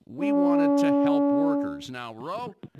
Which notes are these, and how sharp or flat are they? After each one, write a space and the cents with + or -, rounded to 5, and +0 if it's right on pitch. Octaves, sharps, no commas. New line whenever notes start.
C#4 +45